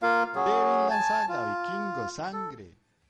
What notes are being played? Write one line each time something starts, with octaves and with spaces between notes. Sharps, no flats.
A#3 F4 F5
F#3 C#4 G#4
G#5 A5
F4
A4